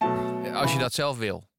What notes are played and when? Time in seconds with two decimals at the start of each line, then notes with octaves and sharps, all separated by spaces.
0.01 B2 F#3 A3 A5
0.63 C#3 E3 B5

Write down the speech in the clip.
Eh, Als je dat zelf wil.